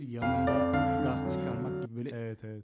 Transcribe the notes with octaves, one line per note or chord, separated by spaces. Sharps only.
F2 F5
F2 D5
D3 F5
D3
F#3
F#3